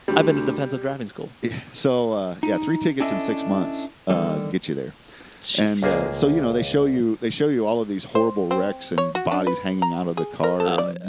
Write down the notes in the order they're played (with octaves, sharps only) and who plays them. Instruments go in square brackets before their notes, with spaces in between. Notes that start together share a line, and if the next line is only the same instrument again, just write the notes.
[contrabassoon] D2 [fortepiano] G3
[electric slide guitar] D#4
C#4 D4 E4 A4 D#5 E5
D3 D#3 G3 A4
[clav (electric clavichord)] C#2 A#3 G#4 C5
[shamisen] C5
C4
C#5
F#4
D4
B4
A#5
G#4
A#4
A4
D5